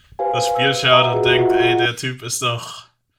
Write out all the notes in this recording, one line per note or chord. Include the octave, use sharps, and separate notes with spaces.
G4 B4 C5 F5 G#5
E6
B4 D#5 E5 F#5 A#5
F4 F#4 G#4
F4 D#5 F#5